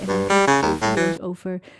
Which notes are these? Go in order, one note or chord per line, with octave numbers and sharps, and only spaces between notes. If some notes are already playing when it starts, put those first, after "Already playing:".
G2
G3
C#3
D#2
A2
E3